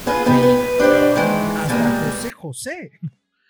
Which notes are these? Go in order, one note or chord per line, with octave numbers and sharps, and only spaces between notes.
F4 G#4 B4
B3 D#4 G4 B4
B4
D4 G4 C5 D5
D#3 E3 G#3
B2 D3 G3 G#3 A#3